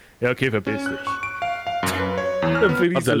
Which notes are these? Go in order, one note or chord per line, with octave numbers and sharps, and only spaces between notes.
C#4
F#6
C#6
D7
F5
F5
F#2
B4
C#5
E2
F6
B3